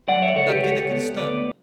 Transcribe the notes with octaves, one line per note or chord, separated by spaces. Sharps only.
F#3 D5 F#5
C#5 E5
C#2 A4 C#5
G4 B4
C#2 A4 C#5
B3
D2 B4 D5